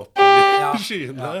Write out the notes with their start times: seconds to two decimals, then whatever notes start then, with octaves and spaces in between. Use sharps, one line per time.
0.17 G4